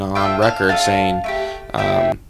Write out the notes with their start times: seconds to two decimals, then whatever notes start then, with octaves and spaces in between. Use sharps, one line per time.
0.15 D4 F4 A4 E5 G5
0.42 F5 A5
0.69 D4 F4 A4 F5 A5
1.24 A3 E4 G4
1.78 A3 E4 G4 E5 G5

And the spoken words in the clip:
on record saying um,